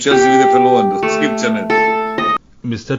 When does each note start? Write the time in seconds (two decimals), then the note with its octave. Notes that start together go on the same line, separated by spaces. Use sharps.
0.11 G4
1.03 A3
1.70 A4
2.18 D#5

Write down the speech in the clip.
Chelsea wieder verloren. Das gibt's ja nicht. Mr.